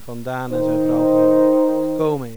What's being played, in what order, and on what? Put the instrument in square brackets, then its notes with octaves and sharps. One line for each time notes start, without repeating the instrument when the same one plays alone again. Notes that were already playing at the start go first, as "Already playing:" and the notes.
[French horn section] D#3 D#4 C5